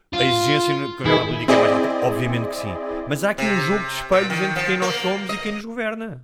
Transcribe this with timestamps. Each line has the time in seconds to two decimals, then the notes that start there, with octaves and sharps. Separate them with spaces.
0.13 F4
1.05 D#3 E4 G#4
1.48 C4 E4 G#4 D5 D#5
3.38 C3
4.12 A#2
4.30 D#3
4.56 F3
4.82 A#3
5.29 D#5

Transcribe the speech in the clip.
a exigência no- com a política é mais alta, obviamente que sim. Mas há aqui um jogo de espelhos entre quem nós somos e quem nos governa,